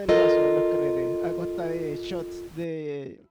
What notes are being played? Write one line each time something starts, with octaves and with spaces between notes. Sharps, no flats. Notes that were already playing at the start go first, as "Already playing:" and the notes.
F4 A4 A#4 D#5